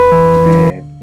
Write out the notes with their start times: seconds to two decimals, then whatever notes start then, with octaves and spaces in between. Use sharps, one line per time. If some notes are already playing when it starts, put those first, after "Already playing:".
Already playing: B4 B5
0.12 E3
0.29 F2
0.46 E3